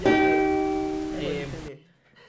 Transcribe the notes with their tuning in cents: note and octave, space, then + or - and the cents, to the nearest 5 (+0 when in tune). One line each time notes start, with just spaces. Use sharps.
D#4 +0 G4 -25